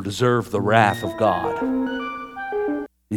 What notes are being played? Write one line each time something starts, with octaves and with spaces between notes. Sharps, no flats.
A#2
A#6
E4
G#5
A#4
C4
F#6
D6
G5
G#4
D4